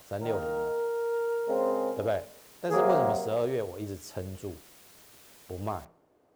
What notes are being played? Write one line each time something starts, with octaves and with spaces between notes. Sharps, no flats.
D#3 A#3 A#4
C#3 G#3 C4
C3 F#3 A#3 G#4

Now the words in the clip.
三六零嘛，对不对？但是为什么十二月我一直撑住不卖？